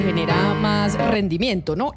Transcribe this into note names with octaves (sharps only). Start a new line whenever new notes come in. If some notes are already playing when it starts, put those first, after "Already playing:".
Already playing: G#2 D#3 G#3
G#2 D#3 G#3
A#3 C#4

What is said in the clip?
genera más rendimiento, ¿no?